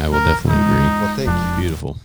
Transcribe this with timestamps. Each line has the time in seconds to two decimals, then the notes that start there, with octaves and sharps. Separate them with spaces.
0.13 F#3 A#4
0.49 E2 G#3 D#4 F4
1.27 E1 F2 F3 D4